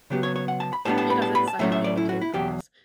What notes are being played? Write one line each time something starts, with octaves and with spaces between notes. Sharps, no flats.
C#3 F#3 B3 G4
C#5
C#5
F#5
A5
B5
A2 G3 B3 D4 A5
A5
B5
A5
B5
A5
A2 F#3 A3 C#4 E5
E5
D5
E4
F#4
E4
E2 B2 F#3 G4